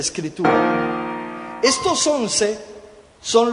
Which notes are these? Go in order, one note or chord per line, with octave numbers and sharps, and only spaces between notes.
A#1 D#3 F3 A#3 A#4 F6
C6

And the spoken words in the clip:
escritura. Estos once son